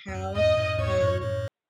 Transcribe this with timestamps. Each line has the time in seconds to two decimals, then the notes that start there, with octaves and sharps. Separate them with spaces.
0.08 E2
0.14 F#2
0.35 E2 G#2 D#5
0.57 F#2 A2
0.78 E2 G#2 C#5
1.01 F#2 A2
1.21 F#2 A2